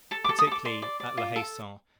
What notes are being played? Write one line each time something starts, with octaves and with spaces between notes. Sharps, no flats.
A4 A5
D6
A4
D#6
A4 D6
D5 C6
D5
D5
F4
A4